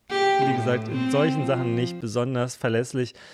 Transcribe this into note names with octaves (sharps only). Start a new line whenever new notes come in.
G4
A2
C4
F3